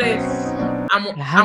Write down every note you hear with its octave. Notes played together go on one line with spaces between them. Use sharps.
B2 F#3 B3
C#4
C4
C#4
D#4
B2 F#3 D4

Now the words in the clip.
estrés, a,